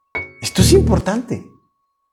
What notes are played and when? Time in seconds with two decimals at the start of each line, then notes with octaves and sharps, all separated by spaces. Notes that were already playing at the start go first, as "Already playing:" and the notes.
0.15 C#7
0.59 D#1